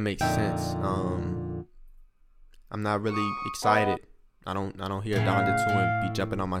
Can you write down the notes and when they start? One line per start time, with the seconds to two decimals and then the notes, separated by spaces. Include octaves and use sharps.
0.21 F2 A#2 D3 D#4 E5 G5
3.11 C#6 D#6
3.63 B3 D#5
5.13 A2 C#3
5.33 F5
5.69 A2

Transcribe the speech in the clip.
makes sense. Um, I'm not really excited. I don't I don't hear Donda 2 and be jumping on my